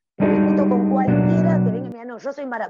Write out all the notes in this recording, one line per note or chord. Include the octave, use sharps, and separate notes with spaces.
G3 G#3 D4 D#4 F#4 G4
B2 F#3 A#3 D4 F#4